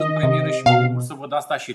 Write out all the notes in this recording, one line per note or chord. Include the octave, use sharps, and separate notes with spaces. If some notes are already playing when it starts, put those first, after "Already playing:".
Already playing: D#3 D#5
C3
B2 F5